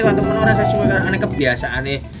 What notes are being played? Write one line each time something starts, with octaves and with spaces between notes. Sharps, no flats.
F#1 E2 C#3 F#3 G4
E5
B1 A#2 F#3 G5
E5
F#5
C#2 B2 G3